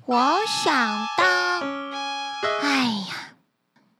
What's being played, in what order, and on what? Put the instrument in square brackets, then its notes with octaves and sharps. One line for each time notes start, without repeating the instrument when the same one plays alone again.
[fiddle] G#5 A5 [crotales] D6 E6
[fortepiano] C#5 [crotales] F6 D7 G7
[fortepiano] C#4
[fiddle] G#5
[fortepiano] G#4 D#5 E5 [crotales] C#6 E6 F#6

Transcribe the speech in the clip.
我想当。”哎呀，